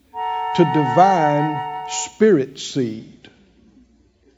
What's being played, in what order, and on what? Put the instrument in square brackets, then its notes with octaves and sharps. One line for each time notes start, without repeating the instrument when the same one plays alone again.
[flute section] A4 F#5 A#5